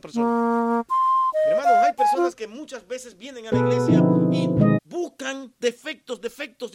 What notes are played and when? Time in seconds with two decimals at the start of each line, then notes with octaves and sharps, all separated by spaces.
0.14 A#3
0.90 C6
1.33 D#5
1.64 F5
1.99 G#5
2.16 F4
3.52 B2 B3 G#4 A4 B4
3.88 D3 F3 C4 D#4 E4
4.57 B2 D#3 G#3 D#5